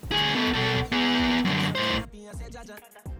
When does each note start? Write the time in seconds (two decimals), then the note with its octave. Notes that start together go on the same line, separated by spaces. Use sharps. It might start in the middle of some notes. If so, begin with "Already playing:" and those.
0.12 D2 G#4
0.35 B3 A4
0.54 B2 A4
0.92 B3 G#4
1.45 F#2 D3
1.75 A2 C5